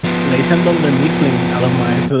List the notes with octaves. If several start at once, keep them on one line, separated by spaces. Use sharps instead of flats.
F3 B3